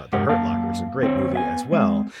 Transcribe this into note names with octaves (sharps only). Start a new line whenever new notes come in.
C2 G2 G#3 G4 A#4 F#5
F#2 A#3 F5 A5
D2 C4 C5 C#5
B3 E5 G#5
G#3 C4